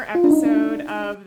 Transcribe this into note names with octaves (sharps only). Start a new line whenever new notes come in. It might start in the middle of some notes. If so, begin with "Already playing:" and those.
F4
D4
D#4
D4